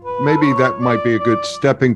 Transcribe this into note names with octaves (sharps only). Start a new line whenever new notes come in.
B4
A4
B4
C#5
D5
D5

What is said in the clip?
maybe that might be a good stepping